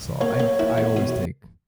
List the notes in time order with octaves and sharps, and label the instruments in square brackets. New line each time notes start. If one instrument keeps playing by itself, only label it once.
[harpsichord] A#3 [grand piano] C#5
[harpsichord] A#3
E4
E2
B2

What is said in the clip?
salt. I I always take